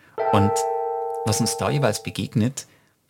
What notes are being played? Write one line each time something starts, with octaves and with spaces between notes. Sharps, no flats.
A4 A#4 E5 G5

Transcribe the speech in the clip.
und was uns da jeweils begegnet,